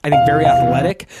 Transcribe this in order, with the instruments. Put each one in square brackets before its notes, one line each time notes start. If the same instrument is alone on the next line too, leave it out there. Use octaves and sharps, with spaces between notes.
[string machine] E2 C3 E3 [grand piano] F5
[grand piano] F5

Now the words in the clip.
I think very athletic.